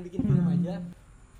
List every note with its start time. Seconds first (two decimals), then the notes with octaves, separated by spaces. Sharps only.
0.19 C4
0.24 G#3
0.29 C#3
0.34 F3